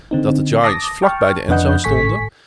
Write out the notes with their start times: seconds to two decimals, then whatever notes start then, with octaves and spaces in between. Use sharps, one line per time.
0.11 D3 C4 D#4
0.64 A5 D6 D#6 A#6
1.02 G5 A5 C#6 F6
1.49 F2 D4 B4 D#5 F#5 G6
1.84 G#1 A2 A4 G#5 C#6 B6